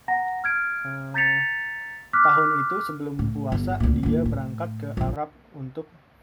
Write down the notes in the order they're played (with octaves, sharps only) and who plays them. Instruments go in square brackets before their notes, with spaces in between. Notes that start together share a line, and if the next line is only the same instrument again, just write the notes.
[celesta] F#5 A#5 A#6
F6 G#6 D7
A#5 G6 A6 B6 C#7 F7
D6 F6 F#6 B6
[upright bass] A2
G1
D2 A#2
G1 A#3
A2
A#1 F#2